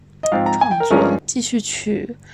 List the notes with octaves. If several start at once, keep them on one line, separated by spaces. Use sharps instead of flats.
D#5
G#2 F3 C4 F5
A#5
G#5
G5
A#4
G2 F3 G#3 C#4 A#4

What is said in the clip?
创作，继续去